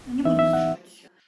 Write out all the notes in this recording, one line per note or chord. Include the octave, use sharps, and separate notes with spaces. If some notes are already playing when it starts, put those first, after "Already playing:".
E3 B3 D#4 E5
E5
F#5